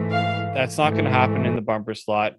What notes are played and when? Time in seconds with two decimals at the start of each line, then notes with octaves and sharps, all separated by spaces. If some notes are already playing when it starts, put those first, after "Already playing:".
Already playing: G#2 E3 A3
0.11 F5
0.80 G#2 E3 A3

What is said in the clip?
That's not going to happen in the bumper slot.